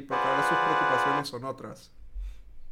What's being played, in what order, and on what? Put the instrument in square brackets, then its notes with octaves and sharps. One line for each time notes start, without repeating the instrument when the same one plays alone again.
[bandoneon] F4 G#4 B4 C5 D5 F#5